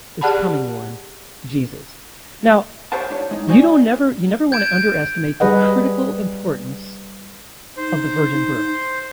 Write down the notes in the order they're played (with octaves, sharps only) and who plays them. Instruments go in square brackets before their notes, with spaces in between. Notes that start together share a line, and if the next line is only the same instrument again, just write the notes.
[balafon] G4 G#4 D5 F#5 A5 B5
[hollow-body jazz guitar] G4 A#4 C5 C#5 F#5 A5
D4 E4 C5 C#5
G#3 D#4
F#4 C5 D5 D#5 G#5
[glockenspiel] G6 G#6 D7 E7
[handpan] G3 G#4 B4 D#5 F#5
[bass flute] D#4 [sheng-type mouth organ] C5